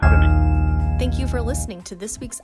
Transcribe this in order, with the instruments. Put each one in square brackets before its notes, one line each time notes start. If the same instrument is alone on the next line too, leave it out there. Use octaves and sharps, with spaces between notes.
[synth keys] A#1 D#2 D#4 F5 G#5 E7